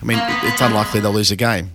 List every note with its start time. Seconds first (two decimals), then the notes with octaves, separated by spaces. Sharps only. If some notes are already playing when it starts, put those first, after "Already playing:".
0.14 A#3
0.29 B3
0.46 B3
0.62 G#3